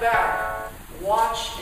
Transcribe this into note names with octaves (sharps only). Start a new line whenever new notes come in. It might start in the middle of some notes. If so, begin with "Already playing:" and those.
A4 C#5 E5 F#5